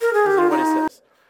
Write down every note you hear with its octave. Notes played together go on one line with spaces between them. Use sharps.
A#4
G#4
G4
F4
D#4